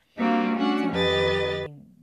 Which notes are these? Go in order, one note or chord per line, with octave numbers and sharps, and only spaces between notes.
G3 A#3 C4 D4 F4 F#4
A3 C#4 D4 F#4 F#5
F2 G4 B4 D#5 A6